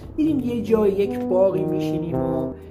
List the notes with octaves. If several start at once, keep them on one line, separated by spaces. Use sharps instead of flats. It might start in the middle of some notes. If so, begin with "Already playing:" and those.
D3
F#3
B3
D#3
C3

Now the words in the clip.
میریم یه جای یک باقی میشینیم و